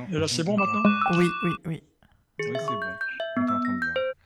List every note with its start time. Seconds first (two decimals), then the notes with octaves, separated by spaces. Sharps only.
0.18 G2
0.58 D6 E7
0.85 G#3 C#6 F#6
1.01 G5 E6
2.39 G#4
2.55 E5
2.68 C#6
2.82 G6
3.01 G6
3.20 E5
3.37 B3
3.48 E6
3.65 A#6
3.82 G6
3.96 C5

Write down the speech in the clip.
Et là, c'est bon maintenant Oui, oui, oui. Oui, c'est bon, on t'entend bien.